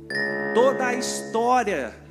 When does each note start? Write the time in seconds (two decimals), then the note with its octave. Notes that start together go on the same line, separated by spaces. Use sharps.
0.10 C#2 A6 A#6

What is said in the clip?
Toda a história